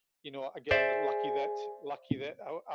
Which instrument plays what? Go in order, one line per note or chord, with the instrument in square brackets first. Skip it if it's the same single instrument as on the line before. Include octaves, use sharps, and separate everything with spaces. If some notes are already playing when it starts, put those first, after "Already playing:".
[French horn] G#4 [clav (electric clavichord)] C5 D5 E5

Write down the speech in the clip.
you know, again, lucky that lucky that I,